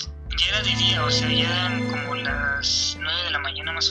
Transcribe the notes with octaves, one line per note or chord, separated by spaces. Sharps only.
A2 B3 A6 C7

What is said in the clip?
ya era de día, o sea, ya eran como las 9 de la mañana más